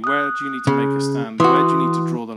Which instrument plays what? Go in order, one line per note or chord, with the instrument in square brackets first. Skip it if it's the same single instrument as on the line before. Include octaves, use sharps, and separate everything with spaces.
[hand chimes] D#6 F#6
[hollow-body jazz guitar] C#3
[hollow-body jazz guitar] E3 F#4 [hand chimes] C6 D#6